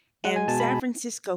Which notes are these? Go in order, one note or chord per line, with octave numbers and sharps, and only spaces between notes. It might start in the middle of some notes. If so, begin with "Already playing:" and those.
G#3 F#5
G#5
B2 A5
B5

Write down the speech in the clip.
And San Francisco